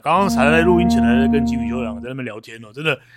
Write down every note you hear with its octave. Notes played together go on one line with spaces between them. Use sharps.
D#2 A#3